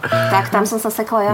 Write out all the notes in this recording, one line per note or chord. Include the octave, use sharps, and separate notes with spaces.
A#2 E5
G3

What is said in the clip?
tak tam som sa sekla ja.